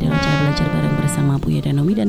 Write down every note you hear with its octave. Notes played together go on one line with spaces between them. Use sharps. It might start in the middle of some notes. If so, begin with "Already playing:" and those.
Already playing: C2 C3 E3 A3 C4
C#4
C3 F3 A3 D4